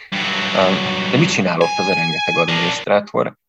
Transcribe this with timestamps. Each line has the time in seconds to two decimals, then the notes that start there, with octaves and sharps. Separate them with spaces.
0.12 G2 F#3
1.61 G#5
2.48 D4 A#4